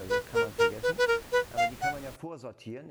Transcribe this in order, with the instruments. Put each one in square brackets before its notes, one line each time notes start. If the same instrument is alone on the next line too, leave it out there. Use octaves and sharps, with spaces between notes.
[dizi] B4
A#4
A#4
B4
B4
A#4
B4
F5
F#5